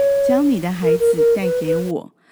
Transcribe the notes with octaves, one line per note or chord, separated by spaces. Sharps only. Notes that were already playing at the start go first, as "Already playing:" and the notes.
Already playing: C#5
A#4
A#4
A#4
B4
B4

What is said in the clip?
将你的孩子带给我。